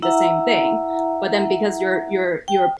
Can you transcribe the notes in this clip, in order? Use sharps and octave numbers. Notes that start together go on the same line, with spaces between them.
E4 E5 F#5 A#5
G5